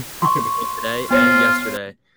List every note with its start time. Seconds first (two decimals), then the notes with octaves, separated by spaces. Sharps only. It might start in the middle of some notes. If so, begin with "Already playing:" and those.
0.22 C6 C#6
1.11 B3 F4 C5 C#5